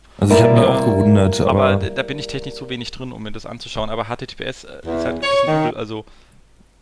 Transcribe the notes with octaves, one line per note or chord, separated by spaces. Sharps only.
G3 A#3 E4 A#4 D5
E2
C#5
D#3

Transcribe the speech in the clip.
Also ich habe mich äh, auch gewundert. Aber, aber, da bin ich technisch zu wenig drin, um mir das anzuschauen. Aber HTTPS äh, ist halt ein bisschen übel, also...